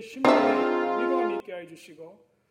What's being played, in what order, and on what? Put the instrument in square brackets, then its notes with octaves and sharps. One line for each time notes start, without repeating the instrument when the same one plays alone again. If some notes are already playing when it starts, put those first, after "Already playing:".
[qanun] C4 [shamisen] D4 E5 [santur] D#4 G#4 [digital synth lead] F4